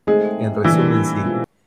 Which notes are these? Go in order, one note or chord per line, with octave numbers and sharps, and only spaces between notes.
G#3 A3 C4 D#4 G#4
A#2 E3 G3 A#3 D4 E4
B2 G#3 C4 F4